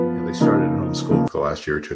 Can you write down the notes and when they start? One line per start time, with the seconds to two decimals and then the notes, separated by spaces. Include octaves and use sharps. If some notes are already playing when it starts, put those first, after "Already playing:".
Already playing: F3 B3 F4 B4
0.40 C#3 F3 A#3 D#4
1.11 C#3 F3 A#3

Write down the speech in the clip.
You know, they started in homeschooling for the last year or two.